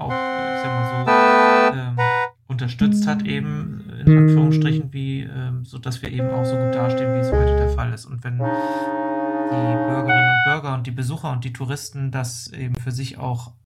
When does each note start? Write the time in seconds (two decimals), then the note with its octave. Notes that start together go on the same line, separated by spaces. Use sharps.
0.10 C4 F#5 C6
1.07 A3 B3 B4 G5 A5 E6
1.98 B4 F#5 A#5
2.81 G#3
4.07 D#3
6.19 C4
7.32 C#2 G#3
8.40 C#3 D4 D#4
10.08 F#5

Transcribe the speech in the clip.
auch, äh, ich sag mal so, ähm, unterstützt hat eben äh, in Anführungsstrichen, wie ähm, so dass wir eben auch so gut dastehen, wie es heute der Fall ist. Und wenn die Bürgerinnen und Bürger und die Besucher und die Touristen das eben für sich auch